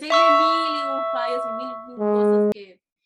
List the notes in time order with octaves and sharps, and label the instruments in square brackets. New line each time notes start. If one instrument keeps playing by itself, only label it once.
[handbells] E5 C#6 E6
[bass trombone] G#3